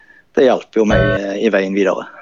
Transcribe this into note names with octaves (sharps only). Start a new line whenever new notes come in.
A#1 D3 C#5 E5